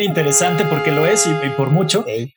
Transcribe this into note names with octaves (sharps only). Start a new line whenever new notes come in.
G#4 F5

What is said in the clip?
interesante, porque lo es y, por mucho, eh,